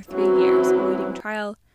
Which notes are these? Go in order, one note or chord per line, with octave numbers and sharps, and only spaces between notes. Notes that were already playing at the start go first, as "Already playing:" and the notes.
E3 F#3 C4 C#4 E4